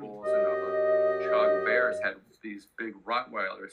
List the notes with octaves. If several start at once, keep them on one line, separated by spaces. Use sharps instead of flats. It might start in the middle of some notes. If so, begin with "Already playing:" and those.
F#2 G4 D#5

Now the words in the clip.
Bulls and all the Chicago Bears had these big Rottweilers.